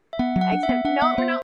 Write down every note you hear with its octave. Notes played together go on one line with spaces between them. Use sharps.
E5
B3 F#5
F#3
F#5
D4
E5
B3
D4 F#5
B3 E5
B3 C5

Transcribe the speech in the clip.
I can't. no, we're not.